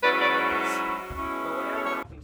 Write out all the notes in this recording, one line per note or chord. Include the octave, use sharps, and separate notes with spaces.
G#2 F#3 C#4 E4 B4 D5
B4 D5
B2 G#3 C#4 E4
A4 C#5
C#5